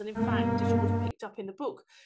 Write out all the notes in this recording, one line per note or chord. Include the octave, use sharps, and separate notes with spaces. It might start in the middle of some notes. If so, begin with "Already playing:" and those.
G2 B2 A#3